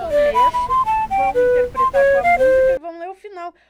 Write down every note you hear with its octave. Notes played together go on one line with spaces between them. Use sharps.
D5
B5
B5
C6
A5
G5
B4
C6
C#5
F5
C5